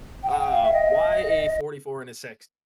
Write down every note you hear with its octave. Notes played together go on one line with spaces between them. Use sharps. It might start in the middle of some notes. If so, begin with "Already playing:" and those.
G5
F#5
G5
F5
E5
D#5